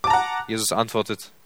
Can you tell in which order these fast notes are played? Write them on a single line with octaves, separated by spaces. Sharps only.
D6 A5 A#5 F#5